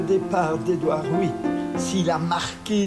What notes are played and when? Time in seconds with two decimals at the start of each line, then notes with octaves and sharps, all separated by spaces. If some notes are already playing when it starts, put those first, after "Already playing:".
Already playing: A2 F3
0.21 F3
0.52 A2
0.82 F3
1.04 G4
1.13 A2 F4
1.44 F3 D4
1.75 F2 C4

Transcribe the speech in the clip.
départ d'Édouard VIII s'il a marqué